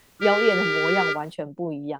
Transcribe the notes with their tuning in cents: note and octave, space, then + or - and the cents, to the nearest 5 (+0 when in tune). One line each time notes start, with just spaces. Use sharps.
G4 +30 A#4 +0